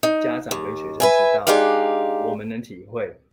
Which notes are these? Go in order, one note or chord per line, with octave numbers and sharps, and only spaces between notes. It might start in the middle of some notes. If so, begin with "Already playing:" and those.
D#4
D#2
B4 E5 G#5
G#3 D4 D#4 G4 F5